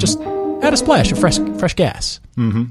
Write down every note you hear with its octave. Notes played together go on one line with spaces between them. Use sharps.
D#4
G4
D#4
B3
B3
G#3
D#4
D#4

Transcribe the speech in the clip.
just add a splash of fresh fresh gas, mm-hmm.